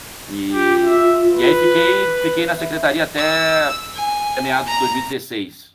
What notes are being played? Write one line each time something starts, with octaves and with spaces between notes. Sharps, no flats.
F4 G4
E5
B4
E5
E6
G#5
A#5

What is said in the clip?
E, e aí fiquei, fiquei na secretaria até meados de 2016.